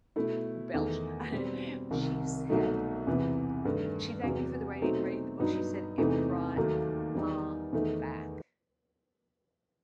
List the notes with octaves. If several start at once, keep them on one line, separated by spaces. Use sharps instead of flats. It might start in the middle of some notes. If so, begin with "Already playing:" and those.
B2 A3 E4
E2 D#3 A3 D#4
B2 G3 C4
C2 C3 D#3
C2 B2 F#3 A3 D#4
E2 C3 E3 B3
G2 D#3 A3
E2 C3 F#3
B2 F#3 A3 C4 D#4
G2 F#3 B3 D#4
E2 C3 E3 A3 D#4
D#2 D#3 F#3 A3
E2 D#3 G3 D#4
E2 D#3 A3 D#4